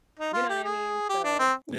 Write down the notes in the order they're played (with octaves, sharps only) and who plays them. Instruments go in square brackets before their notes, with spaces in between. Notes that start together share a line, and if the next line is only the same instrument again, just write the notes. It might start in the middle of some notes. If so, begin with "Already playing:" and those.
[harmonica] D#4
F4
G4
G#4
G4
D4
C4